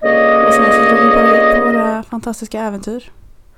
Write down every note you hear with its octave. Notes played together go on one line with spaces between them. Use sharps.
C#2 D3 A#3 C#5 D#5